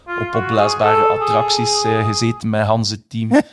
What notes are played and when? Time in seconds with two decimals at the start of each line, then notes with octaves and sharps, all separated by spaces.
0.08 F4
0.33 F#4
0.58 G#4
0.83 A4
1.21 G#4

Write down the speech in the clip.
op opblaasbare attracties uh, gezeten met Hans het team.